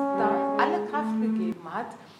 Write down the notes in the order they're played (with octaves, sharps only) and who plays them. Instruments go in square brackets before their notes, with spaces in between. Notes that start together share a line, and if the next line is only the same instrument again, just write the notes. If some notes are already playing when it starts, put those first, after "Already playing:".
Already playing: [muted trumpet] C#4
[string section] G3
G#3
A3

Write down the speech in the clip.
da alle Kraft gegeben hat.